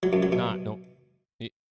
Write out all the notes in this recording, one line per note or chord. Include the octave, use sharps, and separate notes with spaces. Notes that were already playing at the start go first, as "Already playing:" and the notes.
F#3
F#2
F#3
B2